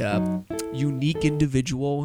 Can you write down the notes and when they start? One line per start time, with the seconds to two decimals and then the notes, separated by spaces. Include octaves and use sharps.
0.10 F#2 F#3 D#4
0.50 E4 A4
1.14 D#3 A4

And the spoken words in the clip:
uh, unique individual,